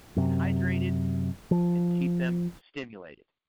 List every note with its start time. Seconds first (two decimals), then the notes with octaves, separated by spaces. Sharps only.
0.16 F#2 C3
1.51 F3